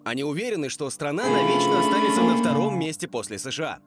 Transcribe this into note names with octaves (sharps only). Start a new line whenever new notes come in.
C3 E3 F3 A3 C#4 D4 G#4 B5
A#3 G4 G#4 C5
C#3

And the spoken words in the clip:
Они уверены, что страна навечно останется на втором месте после США.